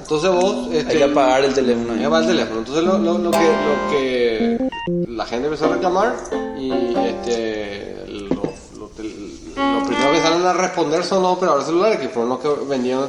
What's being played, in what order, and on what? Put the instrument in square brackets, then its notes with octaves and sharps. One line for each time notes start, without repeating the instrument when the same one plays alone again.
[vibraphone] C6
B3
D4
[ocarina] A#3
[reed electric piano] G#3
[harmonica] F3 C5 C6 [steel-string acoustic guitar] G3 A#3 [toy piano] E5 G#5
[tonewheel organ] A#3
C4
A#5
F3
[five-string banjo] C4 D4 F4 F#4 A#4
A3 C4 A4
C4 C#4 F4
G3 C#4 F4 G5 A5
[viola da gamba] C#4
D4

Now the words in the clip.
Entonces vos... Este, Hay que apagar el teléfono. ahí. Ahí va el teléfono. Entonces lo, lo, lo que lo que la gente empezó a reclamar y este lo, lo, lo primero que salen a responder son los operadores celulares que fueron los que vendieron